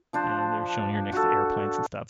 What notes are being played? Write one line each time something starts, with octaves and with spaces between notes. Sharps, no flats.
F3 D4 C5
F#4 A4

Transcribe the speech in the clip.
you know, they're showing her next to airplanes and stuff.